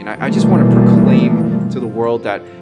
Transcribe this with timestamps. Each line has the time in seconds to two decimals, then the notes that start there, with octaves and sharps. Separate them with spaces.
0.16 B2 D#3 E3 G3 A3 A#3